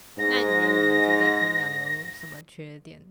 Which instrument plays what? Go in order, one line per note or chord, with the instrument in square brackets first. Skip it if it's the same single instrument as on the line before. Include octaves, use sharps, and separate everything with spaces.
[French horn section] G#2 [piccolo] A#6